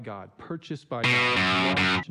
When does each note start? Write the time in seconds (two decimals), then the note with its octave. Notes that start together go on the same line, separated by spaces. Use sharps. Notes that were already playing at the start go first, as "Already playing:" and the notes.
1.05 B2
1.37 F#2
1.77 F#2